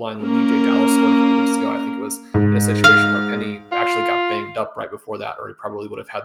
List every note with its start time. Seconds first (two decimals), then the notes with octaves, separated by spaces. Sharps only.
0.22 A#3 C#4 A#4
2.34 G#2
2.84 F5
3.72 F4